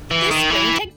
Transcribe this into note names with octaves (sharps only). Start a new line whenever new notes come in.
E3
D#3
E3